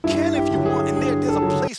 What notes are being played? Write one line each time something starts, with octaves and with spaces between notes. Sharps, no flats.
G2 E4
G4
D3 F#3
G#4
G2 G#4
A4
D3 F#3